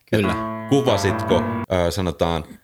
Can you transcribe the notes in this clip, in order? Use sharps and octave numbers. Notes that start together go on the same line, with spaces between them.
A2
G2
A2
A#2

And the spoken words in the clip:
Kyllä. Kuvasitko, äh, sanotaan,